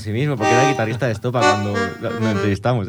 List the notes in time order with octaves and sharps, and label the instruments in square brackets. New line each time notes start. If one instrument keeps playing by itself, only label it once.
[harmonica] D#4 G4
D4 F#4
A#3
A#3
A3
G3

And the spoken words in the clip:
sí mismo porque era guitarrista de Estopa cuando nos entrevistamos,